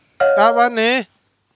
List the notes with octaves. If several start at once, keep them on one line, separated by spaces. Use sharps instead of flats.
C#5 D#5 F5 F#5 F6